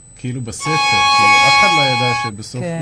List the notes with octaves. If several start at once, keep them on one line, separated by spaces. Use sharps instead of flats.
G#5 C#6